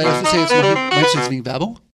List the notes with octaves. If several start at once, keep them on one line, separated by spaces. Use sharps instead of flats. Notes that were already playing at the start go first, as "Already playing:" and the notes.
B2
D#4
E4
B3
G3
C4
F#4
B4
B2